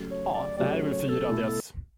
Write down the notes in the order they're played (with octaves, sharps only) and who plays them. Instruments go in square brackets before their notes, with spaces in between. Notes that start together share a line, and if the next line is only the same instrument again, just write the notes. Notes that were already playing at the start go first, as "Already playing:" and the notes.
Already playing: [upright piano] C#3 F#3 A3 C#4 G4
[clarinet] C#5
D5
[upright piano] C#3 F#3 A3 C#4 G4 [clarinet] D5
[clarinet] C#5
C#5
A4
[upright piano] B2 A3 E4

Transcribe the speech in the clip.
Ja, det här är väl fyra av deras